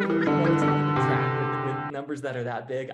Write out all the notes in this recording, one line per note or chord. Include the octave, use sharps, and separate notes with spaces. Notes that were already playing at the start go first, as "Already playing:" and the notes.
Already playing: G3
E3
D3
E3
D3
C3